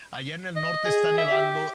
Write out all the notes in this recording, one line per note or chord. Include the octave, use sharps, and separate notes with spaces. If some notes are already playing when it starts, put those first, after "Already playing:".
D#5
G#4
E5
G4